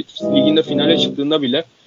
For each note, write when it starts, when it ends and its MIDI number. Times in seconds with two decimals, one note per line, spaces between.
0.20 0.53 44
0.20 0.53 52
0.20 0.53 55
0.20 0.53 75
0.67 1.08 36
0.67 1.08 42
0.67 1.08 47
0.67 1.08 50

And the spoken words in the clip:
liginde finale çıktığında bile